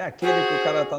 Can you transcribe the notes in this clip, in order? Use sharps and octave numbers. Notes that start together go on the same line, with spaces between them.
F#4 G#4 C5